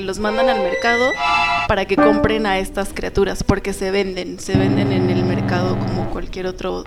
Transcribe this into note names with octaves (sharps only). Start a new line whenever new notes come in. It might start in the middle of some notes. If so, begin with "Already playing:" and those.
A#4 C5 G5
B6
F5 G#5 A5 B5 D6 E6
D4 D5 G5
A2 C3 G3 C#4